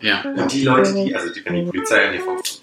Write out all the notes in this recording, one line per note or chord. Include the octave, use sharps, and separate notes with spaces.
C#4
C3
G3
A#6
F3
A4
F#4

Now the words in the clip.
ja. Und die Leute, die, also die, wenn die Polizei an die, vor-